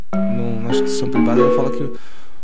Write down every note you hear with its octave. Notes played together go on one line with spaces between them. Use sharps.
G3
C4 G#4
A#3 D#4
F#4 A#4 B4 C#6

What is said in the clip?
numa instituição privada, ela fala que